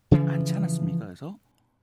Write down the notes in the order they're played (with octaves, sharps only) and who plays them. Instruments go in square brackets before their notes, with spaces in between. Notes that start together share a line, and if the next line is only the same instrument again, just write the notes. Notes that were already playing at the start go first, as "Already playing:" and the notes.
[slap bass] C#3 E3 F3